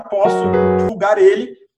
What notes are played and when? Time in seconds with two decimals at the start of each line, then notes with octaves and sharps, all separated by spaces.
0.25 F#3 F#4 A#4
0.44 F#2
0.53 G#4 B4
0.62 F#2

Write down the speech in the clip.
posso divulgar ele.